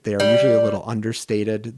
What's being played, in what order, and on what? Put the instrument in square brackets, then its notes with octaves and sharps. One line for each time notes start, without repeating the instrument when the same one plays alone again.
[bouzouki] G3